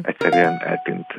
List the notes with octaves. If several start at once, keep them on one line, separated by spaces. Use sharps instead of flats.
A#4
F5
F#5